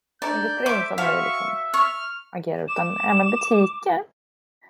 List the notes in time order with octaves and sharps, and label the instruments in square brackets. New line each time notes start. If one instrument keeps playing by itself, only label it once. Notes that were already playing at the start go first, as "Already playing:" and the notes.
[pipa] D4 D#4 A4 [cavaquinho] D5 [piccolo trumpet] G6
[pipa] A4 C5 [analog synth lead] E5 [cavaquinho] D6
[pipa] F#4 A4 C5 [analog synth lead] E5 [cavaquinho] F5 [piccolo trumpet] C#6
[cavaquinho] C#6 [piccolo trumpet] F6
[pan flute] D6 [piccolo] E7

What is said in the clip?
industrin som nu liksom agerar utan även butiker.